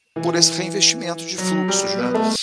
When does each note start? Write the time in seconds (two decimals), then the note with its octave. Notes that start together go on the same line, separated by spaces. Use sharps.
0.16 E3
1.38 F#3
1.68 G3
1.98 B3
2.14 A3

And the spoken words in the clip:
por esse reinvestimento de fluxos. Né?